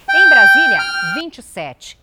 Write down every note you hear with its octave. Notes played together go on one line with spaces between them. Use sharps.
G5
F6